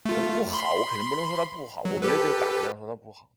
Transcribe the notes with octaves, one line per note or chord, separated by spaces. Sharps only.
A3 F4
B5 C6
F#3
G4 A4 B4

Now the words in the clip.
不好，我肯定不能说它不好，我没有这个胆量说它不好。